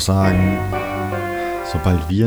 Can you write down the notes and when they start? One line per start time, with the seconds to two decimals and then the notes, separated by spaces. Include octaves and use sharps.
0.22 G1 D#4 F#4
0.72 G2 F#4 D5
1.12 F4 C5
1.56 G3